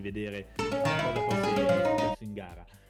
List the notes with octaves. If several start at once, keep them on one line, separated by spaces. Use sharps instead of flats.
A4
C#4
D#3
E4
G#4
G3
G#4
C#4
F3
D#4
D#4